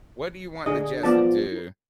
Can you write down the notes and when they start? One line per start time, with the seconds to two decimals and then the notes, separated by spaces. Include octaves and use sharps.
0.66 D3 G#4 D#5
1.03 F3 B3 D5 A5